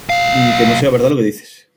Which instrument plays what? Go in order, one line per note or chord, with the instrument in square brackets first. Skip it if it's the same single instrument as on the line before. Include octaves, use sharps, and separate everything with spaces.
[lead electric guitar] B1 F5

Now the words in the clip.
mm, que no sea verdad lo que dices.